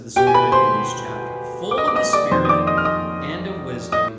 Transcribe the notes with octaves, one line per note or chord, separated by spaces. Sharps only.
B2 G4 G5
G#5
B4 B5
C5 C6
D6
D#5 D#6
D6
D#5 D#6
D5 D6
F2 D#3 C5 C6
D#6
D5 D6
D#5 D#6
F6
D#5 D#6
D#5 D#6